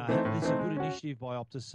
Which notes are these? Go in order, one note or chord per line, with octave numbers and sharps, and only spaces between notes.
E3 A3 C4 D#4
A2
E3 A3 C4 D#4
G#3
C#4 F#4